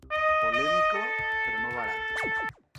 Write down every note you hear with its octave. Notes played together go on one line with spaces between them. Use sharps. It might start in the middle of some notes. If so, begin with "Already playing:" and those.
D#5
D#5
A4
A4